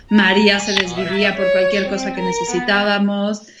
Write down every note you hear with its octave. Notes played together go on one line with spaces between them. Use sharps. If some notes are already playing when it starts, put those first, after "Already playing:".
A#5
G#5
E5
C#5
C4
A#4
B3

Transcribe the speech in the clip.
María se desvivía por cualquier cosa que necesitábamos.